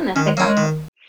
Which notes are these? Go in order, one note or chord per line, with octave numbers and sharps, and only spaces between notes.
D#3 C#4
G#3
F#3 A#3 C#4
G#3
D#3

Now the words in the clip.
En este caso.